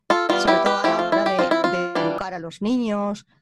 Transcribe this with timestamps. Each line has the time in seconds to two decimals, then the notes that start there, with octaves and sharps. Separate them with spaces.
0.10 F4 A4
0.29 E3 G3 B3 F4
0.47 E4 G4
0.66 G4 B4
0.84 F3 A3 C4 E4 G4
0.99 F4
1.12 E4
1.26 G4
1.39 F3 C4 F4
1.51 E4
1.64 F4
1.95 E3 G3 D4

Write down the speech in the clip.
sobre todo a la hora de, educar a los niños,